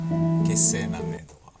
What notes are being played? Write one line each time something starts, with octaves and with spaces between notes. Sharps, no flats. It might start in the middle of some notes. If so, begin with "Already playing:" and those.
Already playing: E3
E4
A3
A3
A4